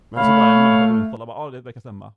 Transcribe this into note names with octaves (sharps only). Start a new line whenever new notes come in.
A3 C#5 F5 B5